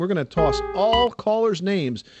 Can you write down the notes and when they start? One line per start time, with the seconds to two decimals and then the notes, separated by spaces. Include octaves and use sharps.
0.37 A1 G4 G#4
0.93 C2 B5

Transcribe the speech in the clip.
We're going to toss all callers' names